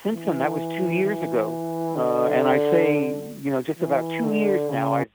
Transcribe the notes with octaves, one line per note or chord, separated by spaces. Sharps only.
E3
E3
D3
E3
D3
C#3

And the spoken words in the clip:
since then, that was two years ago. Uh, and I say, you know, just about two years now, I've